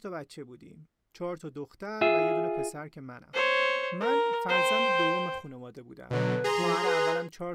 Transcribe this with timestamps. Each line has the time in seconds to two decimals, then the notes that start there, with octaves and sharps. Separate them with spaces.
2.01 F4 G#4 E5
3.34 C5 C#5
4.00 A#4
4.49 C5 G5
6.11 B2 D3 F#3 B4
6.44 G#4 A#5 C6
6.57 F3
6.85 B4